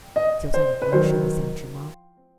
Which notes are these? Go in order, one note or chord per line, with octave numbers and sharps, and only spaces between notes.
D#5
C5
B4
D#3 F#3 C5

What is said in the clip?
就算你温顺的像只猫，